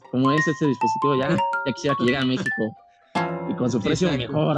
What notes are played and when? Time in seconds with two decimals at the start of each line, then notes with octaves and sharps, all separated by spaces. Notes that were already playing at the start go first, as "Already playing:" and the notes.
0.25 C6
0.38 A#6
0.64 B5
0.81 A5
1.02 C6
1.23 C#5
1.38 A#5
1.53 F6
1.89 C#6
2.08 B6
2.22 F#7
2.46 A6
3.15 F2 E3 C4 C#4 F4 F5 A5
4.09 C#5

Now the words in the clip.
cómo es este dispositivo, ya, ya quisiera que llegue a México. Y con su precio mejor